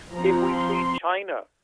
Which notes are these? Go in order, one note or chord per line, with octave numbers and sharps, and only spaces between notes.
F3 C4 A#5
C6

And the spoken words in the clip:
If we see China